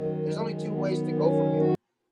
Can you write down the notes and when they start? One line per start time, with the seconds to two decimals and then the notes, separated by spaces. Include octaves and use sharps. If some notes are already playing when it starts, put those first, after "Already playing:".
Already playing: F#2 D#3
0.28 G#3
0.72 B3
1.14 C#4
1.57 F#4